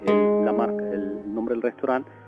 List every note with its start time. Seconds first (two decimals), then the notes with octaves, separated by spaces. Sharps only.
0.08 G#3